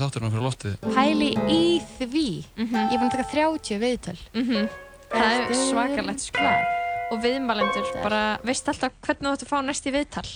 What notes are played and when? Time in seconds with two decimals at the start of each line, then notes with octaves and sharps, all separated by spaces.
0.83 G3 A3 C4
1.36 D2 G#3 E5
2.74 A4 G5
4.55 C#5
5.11 F#4 A#4 C5 D5 E5
6.35 B4 F5
7.61 C5 C#6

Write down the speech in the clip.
þátturinn fyrir loftið. pæli í því Mhm. ég er búin að taka 30 viðtöl Mhm. Það er svakalegt, sko. Og viðmælendur, er- bara, veist alltaf hvernig þú ætti að fá næst í viðtal?